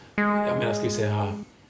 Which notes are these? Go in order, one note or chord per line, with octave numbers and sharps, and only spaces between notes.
G#3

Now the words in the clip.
jag menar ska vi säga